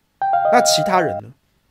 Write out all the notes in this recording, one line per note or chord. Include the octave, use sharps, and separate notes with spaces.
G5
F5
D#5
F5